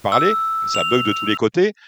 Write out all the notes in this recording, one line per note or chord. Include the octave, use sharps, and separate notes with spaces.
E6
F7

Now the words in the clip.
parler. Ça bug de tous les côtés.